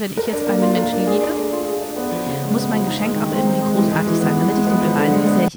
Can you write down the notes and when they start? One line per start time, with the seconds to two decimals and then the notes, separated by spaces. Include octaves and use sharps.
0.17 A#4
0.33 D4
0.47 A#3
0.62 F4
0.77 A#4
0.92 D4
1.07 G#4
1.23 D4
1.37 A3
1.52 F4
1.66 G#4
1.81 D4
1.96 B3
2.12 F3
2.26 C#3
2.42 G#3
2.57 B3
2.72 F3
2.86 D#4
3.02 G#3
3.16 D#3
3.32 C4
3.47 D#4
3.61 G#3
3.76 E3
3.92 G#3
4.07 E3
4.21 B3
4.37 E3
4.51 G#3
4.67 B3
4.81 F3
4.96 D3
5.11 G#3
5.27 B3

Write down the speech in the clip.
wenn ich jetzt einen Menschen liebe, muss mein Geschenk auch irgendwie großartig sein, damit ich dem beweise, wie sehr ich